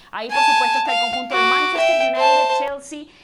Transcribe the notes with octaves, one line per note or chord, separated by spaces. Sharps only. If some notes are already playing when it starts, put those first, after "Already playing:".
G#5 A5
F5
F#4 D6
E5 G5
C5 A5